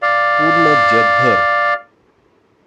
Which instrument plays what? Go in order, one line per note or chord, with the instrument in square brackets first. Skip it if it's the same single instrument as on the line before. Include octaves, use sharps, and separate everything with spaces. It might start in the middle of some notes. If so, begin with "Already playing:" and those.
[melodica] D5 F5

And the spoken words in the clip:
पूर्ण जगभर